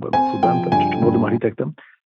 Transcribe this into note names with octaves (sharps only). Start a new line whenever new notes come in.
C4 G#5
F3 G5
G2 G#5
G2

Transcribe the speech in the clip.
byłem studentem, czy, czy młodym architektem,